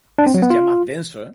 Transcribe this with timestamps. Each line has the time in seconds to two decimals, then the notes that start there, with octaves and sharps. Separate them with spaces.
0.18 D4
0.26 C4
0.34 F#3
0.42 B3
0.50 F4